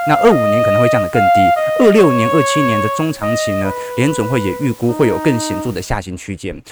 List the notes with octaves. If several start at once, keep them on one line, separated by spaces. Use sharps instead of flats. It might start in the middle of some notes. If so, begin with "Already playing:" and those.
Already playing: F5
D#5
F5
D#5
C#5
D#5
B4
D#4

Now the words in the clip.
那二五年可能会降得更低。二六年、二七年的中长期呢，联总会也预估会有更显著的下行区间。